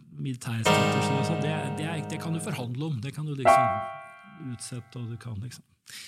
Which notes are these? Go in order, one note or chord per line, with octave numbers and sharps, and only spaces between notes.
G#2 D#3 G3
E5 F5 G5 C#6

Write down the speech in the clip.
militærstrategi og sånn, det, det, det, kan du forhandle om. Det kan du liksom utsette. og du kan liksom